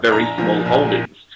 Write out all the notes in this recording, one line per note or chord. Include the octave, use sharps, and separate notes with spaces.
A#1 A#5
A#2 F3
A#1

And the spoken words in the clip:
very small holdings.